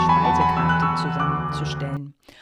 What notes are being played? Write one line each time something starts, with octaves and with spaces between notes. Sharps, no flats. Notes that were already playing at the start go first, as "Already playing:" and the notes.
Already playing: E2 F#3 A5 C#6
G#5 B5
E2 F#5 A5
G#5 B5
E2 E6
F#6
C#6 E6
E2
D2 D6 F#6
D2